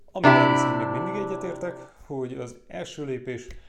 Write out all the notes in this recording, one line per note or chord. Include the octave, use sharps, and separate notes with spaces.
C3 D4 E4 G4